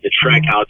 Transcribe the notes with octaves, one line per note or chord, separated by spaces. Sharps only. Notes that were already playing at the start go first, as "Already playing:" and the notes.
D#3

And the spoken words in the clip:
the trek out